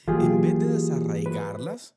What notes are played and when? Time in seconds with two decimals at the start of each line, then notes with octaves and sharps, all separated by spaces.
0.08 E3 F#3 A#3 F4 G4 G#4
1.26 B4